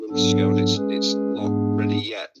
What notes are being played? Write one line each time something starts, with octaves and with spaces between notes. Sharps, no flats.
G#2 F#3 B3 D4 A4
G#3 C#4 G#4 B4
G#2 G#3 B3 D4 G#4